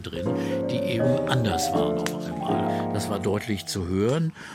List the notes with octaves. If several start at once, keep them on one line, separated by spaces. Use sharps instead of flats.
C5
G#2 F3 A#3 C#4 F4 B4
C5
D5
C#5
E2 C3 D#3 C#5 D#5
F#5
F5
D3 F3 A3 D5 E5
G#5
G5
G#2 F3 A#3 E5 F#5
D#5 F5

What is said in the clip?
drin, die eben anders waren auf einmal. Das war deutlich zu hören